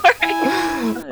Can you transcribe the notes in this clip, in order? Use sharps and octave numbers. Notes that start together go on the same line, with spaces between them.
E4 G#5